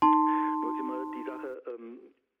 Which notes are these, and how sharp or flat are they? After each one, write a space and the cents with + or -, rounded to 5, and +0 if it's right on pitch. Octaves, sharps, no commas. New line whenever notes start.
D#4 -5 A5 +15 C6 +0